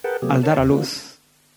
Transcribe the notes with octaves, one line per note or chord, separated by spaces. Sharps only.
G#4 A#4 B4 F#5 G5 A5
C3 F#3 A3 B3 G4 G#4
A#4 C#5 A5
D#2
A#3 C4 D4 F4 F#4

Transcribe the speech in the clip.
al dar a luz,